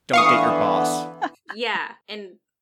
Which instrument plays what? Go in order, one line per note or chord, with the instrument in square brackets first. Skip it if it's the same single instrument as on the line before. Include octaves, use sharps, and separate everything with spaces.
[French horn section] D3 E3 B3 [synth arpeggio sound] F5 C#6 D#6